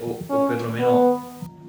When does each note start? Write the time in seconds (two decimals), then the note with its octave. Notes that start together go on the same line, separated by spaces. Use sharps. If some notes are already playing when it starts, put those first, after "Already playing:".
0.30 C#4
0.79 B3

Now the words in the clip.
o, o perlomeno